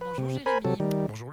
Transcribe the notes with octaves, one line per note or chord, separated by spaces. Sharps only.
B4
C3
A#4 C5 G#5 B5
C3 F#3 A4
D#3 G3